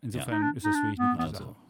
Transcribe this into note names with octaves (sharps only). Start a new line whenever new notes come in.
D#4
D4
D#4
D4
B3
B3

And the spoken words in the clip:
Insofern ja. ist das wirklich eine gute also, Sache.